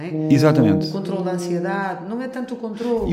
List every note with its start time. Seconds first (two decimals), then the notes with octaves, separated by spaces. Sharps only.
0.12 D#3
1.03 F3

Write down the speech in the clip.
é? Exatamente. O controle da ansiedade, não é tanto o controle.